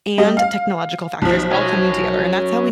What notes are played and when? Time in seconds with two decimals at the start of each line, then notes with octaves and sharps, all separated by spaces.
0.18 G3 D#5
0.37 F5
1.22 B1 F3
1.52 F#3 C#4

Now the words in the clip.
and technological factors all coming together. And that's how we